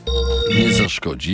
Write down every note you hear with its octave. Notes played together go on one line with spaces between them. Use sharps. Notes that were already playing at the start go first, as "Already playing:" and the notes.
C2 A#4
A#2 F#3 A3